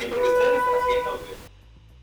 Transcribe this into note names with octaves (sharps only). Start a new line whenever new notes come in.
B4